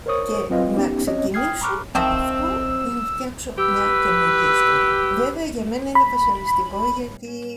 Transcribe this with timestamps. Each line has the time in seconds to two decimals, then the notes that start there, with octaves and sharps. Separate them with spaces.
0.06 A#4 C5 C#5 C#6 D#6
0.50 F#3 C4 F4 B4 D#5 F5
0.77 B3 C#4 D#4 G4
1.07 C4 C#4 C#5 D#5
1.34 G5 D#6 F6 G#6 C7
1.61 A#5 B5 C#6 D6 F6 F#6
1.95 A#1 C3 D#3 F3 C4 E6
3.58 G4 B4 E6
5.95 B5